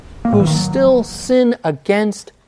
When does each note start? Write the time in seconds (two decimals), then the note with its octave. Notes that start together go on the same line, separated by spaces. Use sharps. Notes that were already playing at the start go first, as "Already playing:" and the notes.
0.25 A#3
0.32 A2
0.40 E3
0.47 D#3
0.55 F#3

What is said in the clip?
who still sin against